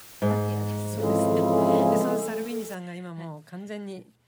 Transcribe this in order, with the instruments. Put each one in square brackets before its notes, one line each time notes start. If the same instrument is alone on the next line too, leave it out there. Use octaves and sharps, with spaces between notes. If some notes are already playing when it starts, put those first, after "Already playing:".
[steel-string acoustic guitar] G#2
[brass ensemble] F2 C#3 E3 [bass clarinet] G#3 [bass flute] A4